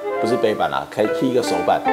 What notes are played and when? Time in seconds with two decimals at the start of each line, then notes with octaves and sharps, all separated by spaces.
0.04 G#4
0.10 C5
0.17 F5
0.23 F4
0.29 D5